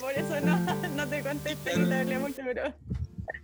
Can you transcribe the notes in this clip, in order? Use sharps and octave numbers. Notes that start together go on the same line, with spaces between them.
D3 G3
F3 A3
D3 G3
F3 A3